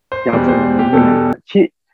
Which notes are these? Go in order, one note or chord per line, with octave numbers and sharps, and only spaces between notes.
C5
E2 B2 G3
C5
G4
E2 B2 G3 A4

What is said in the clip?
야존라 노르불랭가 치